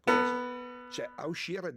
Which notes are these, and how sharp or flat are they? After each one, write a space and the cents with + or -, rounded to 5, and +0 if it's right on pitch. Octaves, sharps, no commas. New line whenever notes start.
B3 +0 A4 +45